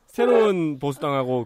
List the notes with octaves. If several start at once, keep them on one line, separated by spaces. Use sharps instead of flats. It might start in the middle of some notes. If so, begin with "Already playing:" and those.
G4 G#4 C#5 E5